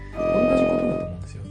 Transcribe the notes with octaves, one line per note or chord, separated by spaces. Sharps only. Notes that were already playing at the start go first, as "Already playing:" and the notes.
F1 D#5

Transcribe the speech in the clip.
同じことだと思うんですよ。